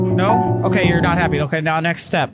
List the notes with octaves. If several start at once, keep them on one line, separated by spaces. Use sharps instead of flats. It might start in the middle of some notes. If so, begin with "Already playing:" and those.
Already playing: A#1 F#3
A#1
F#3 F#5 A5
A#1
F#3
D#2
F#2
F#3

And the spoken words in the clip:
No? Okay, you're not happy. Okay, now next step.